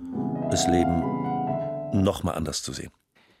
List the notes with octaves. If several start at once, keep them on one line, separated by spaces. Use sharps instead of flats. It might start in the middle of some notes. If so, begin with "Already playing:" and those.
Already playing: F2
C#3 E3 G3 B3
D#5
E5
F5
F2 F#5
F5
C#3 E3 G3 B3 B5
F#5
D3 E5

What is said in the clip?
das Leben noch mal anders zu sehen.